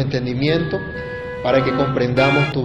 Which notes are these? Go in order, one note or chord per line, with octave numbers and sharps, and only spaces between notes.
G4 G#6
B4
C4 F#4 E6
D#4 F#4 F5 G#5 D7